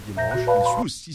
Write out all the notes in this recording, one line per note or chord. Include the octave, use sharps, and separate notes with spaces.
A#2 E5 A#5 G6 A#6
F#4 F#6
B4 D5 F5 A5 B5
F5 B5 C6